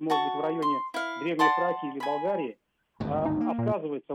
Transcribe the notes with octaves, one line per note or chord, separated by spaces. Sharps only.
F#4 A5 C#6
C6
E4 F5
D5 F#5 A5 C6
G#5 B5
G#1 D2 G2
D#4
A#3
A#2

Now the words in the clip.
может быть, в районе Древней Фракии или Болгарии, а, сказывается